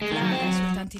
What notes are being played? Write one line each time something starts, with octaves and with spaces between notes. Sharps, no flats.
G#3
D#3
F#3
C4
F#3